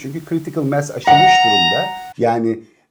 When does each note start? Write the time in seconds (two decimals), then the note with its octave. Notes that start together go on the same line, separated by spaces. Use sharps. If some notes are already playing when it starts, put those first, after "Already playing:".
1.07 F#5 A#5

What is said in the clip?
Çünkü critical mass aşılmış durumda. Yani